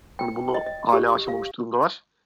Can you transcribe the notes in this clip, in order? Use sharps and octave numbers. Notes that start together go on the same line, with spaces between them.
G5
D#5
D#5
G4
F5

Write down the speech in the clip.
Yani bunu hala aşamamış durumdalar.